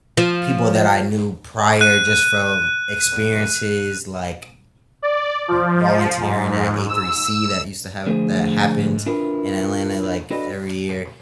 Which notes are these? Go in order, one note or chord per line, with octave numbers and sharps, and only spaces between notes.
F3
F#6 D#7
D5
F3
G#2
E6
D3 F3 A3 G#4 C5
D4 E4 F4 A#4 B4
D4 F#4 A4 B4 D5 D#5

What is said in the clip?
people that I knew prior just from experiences like volunteering at A3C that used to have that happens in Atlanta like every year